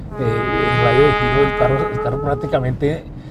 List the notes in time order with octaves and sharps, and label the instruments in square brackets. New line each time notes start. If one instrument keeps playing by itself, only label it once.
[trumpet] G#3 [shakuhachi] G#4